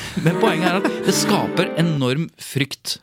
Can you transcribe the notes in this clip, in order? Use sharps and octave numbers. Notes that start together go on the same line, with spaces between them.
D#3 F#3 G3 A3 A#3 D#4
A3 F4 G4 B4
D3 G3 G#3 D4 D#4 A4
G3 A3 C4 D4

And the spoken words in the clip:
men poenget er at det skaper enorm frykt.